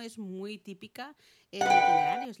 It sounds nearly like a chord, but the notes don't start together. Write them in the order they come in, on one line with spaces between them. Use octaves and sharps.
F#5 B4 G5